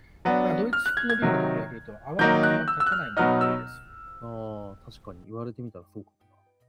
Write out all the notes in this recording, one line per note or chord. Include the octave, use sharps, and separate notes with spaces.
F#3 B3 D4
F6
F#6
G#6
G#6
C3 D#3 F#3
D#3 F#3 A#3 D#4 G6
F#6
E6
E6
F#6
F6
B2 F#3 B3 D#4 F6
E6